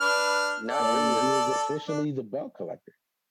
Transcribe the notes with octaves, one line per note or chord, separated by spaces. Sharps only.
D4 B4 F6
A4 D5
D4